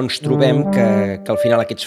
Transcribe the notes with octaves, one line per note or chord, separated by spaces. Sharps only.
D3
G3
D5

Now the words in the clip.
ens trobem que, que al final aquests